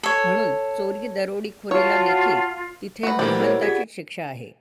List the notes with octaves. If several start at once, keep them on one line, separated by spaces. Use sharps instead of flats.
A4 C#5
F4 F#4 C#5 A5
A3 F#4 B4
A#2 E3 G3 A#3 C5 D5 F#5
E4 A#4 C#5
F4 G4 G#4 D5 F#5 G#6 B6